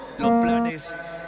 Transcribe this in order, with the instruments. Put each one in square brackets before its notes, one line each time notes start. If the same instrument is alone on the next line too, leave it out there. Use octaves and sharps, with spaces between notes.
[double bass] A#3